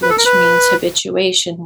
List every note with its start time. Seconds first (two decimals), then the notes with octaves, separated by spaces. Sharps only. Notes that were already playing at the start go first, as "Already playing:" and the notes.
0.02 B4
0.10 A4
0.18 A#4
0.25 B4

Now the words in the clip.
which means habituation,